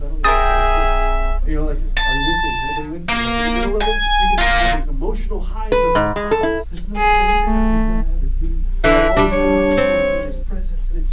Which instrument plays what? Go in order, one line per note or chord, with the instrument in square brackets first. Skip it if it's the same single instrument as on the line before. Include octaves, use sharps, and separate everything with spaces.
[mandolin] C4 A#4 G5 [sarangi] G#4 [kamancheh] E5 [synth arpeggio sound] D#6 A6
[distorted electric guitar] A5
A#3
G#5
F4 A#4
[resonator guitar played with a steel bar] B4
G#2
G#3
A4
E4
[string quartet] G#4
A3
[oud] D3 E3 [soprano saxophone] E5
[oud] G3 D4
[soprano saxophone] C#5
[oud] C4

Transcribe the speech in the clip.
I don't even know if God exists. You know, like, are you with me? Is anybody yeah. with me? Like, yeah. in the middle of it, you can have these emotional highs of like, wow, there's no place I would rather be. Like, all of a sudden, I just want to be in His presence, and it's